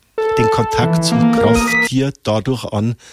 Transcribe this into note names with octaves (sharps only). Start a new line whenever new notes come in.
A4
E3
A#3
A#4
D#6
B6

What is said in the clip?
den Kontakt zum Krafttier dadurch an,